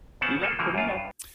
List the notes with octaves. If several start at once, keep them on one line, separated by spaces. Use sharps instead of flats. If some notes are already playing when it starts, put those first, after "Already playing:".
C#3 B3 C4 C5 F#5 A5
G#3 A#3 F4 A4 A#4
B2 D3 E3 F3 A#3
F#2 F4
G2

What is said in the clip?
Ja, goedemiddag.